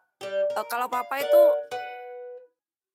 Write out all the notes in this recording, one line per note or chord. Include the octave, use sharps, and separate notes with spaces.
G3 G4
A#4
F5
A#4 D5 F#5
B4 F#5